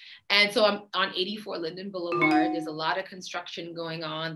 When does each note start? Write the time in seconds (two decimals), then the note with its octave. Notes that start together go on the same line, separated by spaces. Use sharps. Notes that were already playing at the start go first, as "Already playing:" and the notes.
2.12 F4
2.22 D#4
2.31 F#5